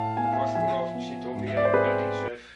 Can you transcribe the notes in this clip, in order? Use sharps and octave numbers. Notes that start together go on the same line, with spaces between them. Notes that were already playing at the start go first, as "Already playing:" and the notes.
Already playing: A2 F5 A5
B3 G#5
F5
E5 G#5
F3 E5 G#5
B3
G#2
E5
D5
C5
C4 G#4 B4